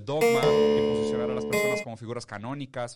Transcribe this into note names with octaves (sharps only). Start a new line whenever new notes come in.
A#3
D2
G#3